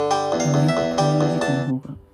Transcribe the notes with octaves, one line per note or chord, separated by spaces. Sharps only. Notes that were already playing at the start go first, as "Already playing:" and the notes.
Already playing: D3
G3 G5
E2
F5
E2
E5
E2
G3 G5
E2
E2 A5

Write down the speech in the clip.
あのやっぱこういう時期の方が。